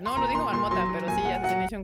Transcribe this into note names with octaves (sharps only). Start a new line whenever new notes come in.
C6
A#2 A#5
A#2 C6
A#2 C6
F#3 C6
F#3
A#2 G#5
A#2 F#5
F#3 F#5